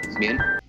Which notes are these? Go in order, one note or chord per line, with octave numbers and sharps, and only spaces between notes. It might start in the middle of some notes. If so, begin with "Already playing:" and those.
Already playing: B6
B6
A6
G6